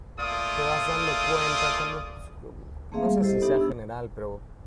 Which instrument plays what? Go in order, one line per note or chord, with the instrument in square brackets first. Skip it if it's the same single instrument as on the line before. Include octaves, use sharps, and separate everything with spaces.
[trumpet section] A3 A#3 F4 D5 D#6
[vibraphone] A3 A#3 C4 G#4 E5 F5
G3
E4 G4 A4 C5 D#5
B3 D4 D#4 G4 E5
B3 D4 D#4 E6